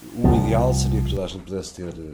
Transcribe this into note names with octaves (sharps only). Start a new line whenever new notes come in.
C2 F3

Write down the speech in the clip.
o ideal seria que toda a gente pudesse ter,